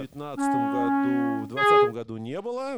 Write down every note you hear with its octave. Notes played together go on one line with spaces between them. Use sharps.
C#4
G#4